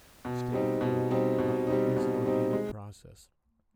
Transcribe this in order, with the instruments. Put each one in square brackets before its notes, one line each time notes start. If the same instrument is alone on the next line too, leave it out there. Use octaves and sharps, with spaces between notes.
[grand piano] B2
G3 C4 D#4
B2
G3 C4 D#4
B2
G3 C4 D#4
B2
G3 C4 D#4
G#3